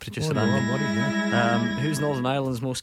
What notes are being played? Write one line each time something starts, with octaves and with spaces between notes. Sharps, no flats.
G3 G#3 E4 G#6 A#6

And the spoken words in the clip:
producer Oh, no, Andy. I'm worried now. Um, who's Northern Ireland's most